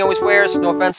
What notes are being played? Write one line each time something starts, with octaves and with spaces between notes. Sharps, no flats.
A4
F#4
D4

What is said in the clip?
always wears. No offense,